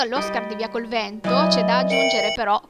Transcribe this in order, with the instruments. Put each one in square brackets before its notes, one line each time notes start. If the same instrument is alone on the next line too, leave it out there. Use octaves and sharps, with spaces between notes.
[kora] G3 D#5 G5
[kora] E3 E4 [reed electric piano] F#3 [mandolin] D5 D#5
[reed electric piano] A#4 E5 G5 [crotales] C#7 D7 F#7